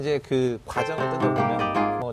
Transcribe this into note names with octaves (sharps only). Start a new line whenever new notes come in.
A4 C5 G5
C3 C4 A4
G#2 C3
G3 A#3 G4
G4 D5 D#5
G#2 A#3 F4 G#4